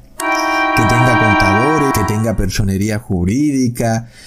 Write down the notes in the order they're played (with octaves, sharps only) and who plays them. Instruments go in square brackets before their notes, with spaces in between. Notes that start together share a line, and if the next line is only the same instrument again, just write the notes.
[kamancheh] D#4 G5 [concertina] E4 F#4 A#5